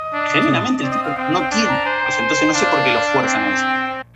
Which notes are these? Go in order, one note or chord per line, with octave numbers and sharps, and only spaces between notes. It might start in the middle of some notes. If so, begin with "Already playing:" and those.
Already playing: D#5
D4
D5
C4
D#5
F5
C4 G5
G5
D4
A#5
C5 G#5
G5
G#5
G5
G5
D4 F5
C4 G5
G#5
G5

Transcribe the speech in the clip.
genuinamente el tipo no tiene. O sea, entonces no sé por qué lo fuerzan a veces.